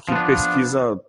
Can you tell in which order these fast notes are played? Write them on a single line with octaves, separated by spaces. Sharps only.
F3 B3 D4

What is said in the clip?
que pesquisa